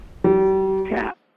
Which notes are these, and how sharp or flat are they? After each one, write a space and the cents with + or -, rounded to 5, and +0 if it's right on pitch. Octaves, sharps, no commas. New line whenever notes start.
G3 -35